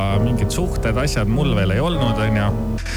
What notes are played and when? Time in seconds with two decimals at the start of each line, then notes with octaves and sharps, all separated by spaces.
0.10 D#2 G#2
0.55 C2
1.30 F3
1.91 G#2 C#4
2.44 D#2 A2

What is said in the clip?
mingid suhted, asjad, mul veel ei olnud, onju